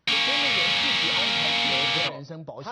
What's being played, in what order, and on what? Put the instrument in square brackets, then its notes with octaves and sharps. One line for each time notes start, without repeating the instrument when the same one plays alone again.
[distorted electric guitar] A#3 C#4